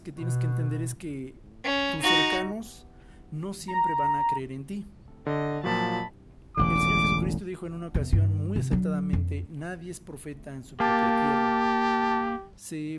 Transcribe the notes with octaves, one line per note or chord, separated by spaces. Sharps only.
B2
C#4
D#4 F#4
A#5
D3 D#5
A#2 F3 F#3 A5 B5
E1 A1 D3 D6
E2 C3
G2
C3
F#3 D4
F2
A#3 G4 A5